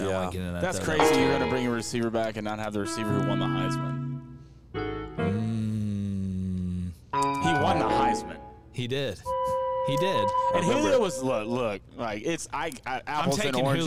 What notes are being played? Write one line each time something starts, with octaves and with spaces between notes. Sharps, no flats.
D#3 G#3 E4 G#4 A#4
E4
C#3 B3
G#1 D#4 F#4 G#4 A4 F#5
D#2 E3 A3 A#3
C#3 B5 D#6 D7
F#5
F2 A2 G5
B1 A2 G#5
C5 B5